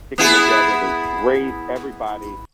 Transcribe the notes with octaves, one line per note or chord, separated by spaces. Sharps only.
B3 E4 G#4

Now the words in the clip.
sticking together to raise everybody's